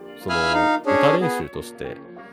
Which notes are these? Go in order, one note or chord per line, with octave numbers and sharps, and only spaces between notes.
E5 F5 G#5 B5 D#6 F6
D#4 F5
C#4 D4 G#4 C#5
B3 G#4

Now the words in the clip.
その、歌練習として、